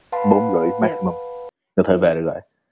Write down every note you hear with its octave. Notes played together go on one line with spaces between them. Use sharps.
B4 F5 F#5 A5 B5 C6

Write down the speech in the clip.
4 rưỡi maximum, có thể về được rồi.